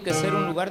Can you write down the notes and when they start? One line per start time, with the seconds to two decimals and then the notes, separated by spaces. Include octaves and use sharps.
0.10 D#3